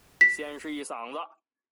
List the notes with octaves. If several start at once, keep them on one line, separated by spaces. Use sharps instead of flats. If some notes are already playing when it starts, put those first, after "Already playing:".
B6